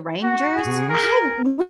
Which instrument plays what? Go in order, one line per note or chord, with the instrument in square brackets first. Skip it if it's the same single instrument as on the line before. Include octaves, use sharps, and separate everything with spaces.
[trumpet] F#4
G#4
A#4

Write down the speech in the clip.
Rangers. Mhm. I when